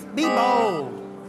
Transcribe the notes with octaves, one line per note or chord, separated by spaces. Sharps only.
G#3 C4 D6 D#6 B6